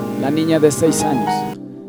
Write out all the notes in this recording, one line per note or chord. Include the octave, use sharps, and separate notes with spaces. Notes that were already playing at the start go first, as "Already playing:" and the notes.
Already playing: A#2 G#3
D#3 G#3
G#5
G#5
F#5 A#5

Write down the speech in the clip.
la niña de seis años.